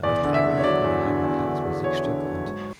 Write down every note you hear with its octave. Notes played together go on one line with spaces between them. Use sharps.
E2 D5
D3
E5
E2
C#5
F#3 D5
E2
D3
E2
D3
E2
E2 C#5
D3
F#3
G#2